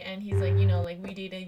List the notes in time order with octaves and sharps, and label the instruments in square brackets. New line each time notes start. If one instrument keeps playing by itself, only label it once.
[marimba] G2